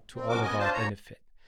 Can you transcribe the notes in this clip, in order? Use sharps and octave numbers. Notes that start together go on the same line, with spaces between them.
C4
F#2 B2 F#4 A#4 D6
B3 D#5 G#5
D4 F4 C5 A5
G#2 C#5 A#5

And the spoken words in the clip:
to all of our benefit.